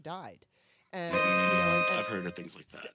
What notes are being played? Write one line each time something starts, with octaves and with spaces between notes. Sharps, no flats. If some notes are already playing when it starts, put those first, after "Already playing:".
C5 D#5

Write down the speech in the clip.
died and mm-hmm. you know, and, and, I've heard of things like that.